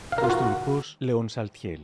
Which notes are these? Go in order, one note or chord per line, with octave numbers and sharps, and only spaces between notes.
F5
A#4
F4
F#4